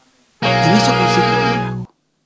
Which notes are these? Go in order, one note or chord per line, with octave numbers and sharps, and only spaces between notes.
B1 E3 A#3 C#4 G#4 C#5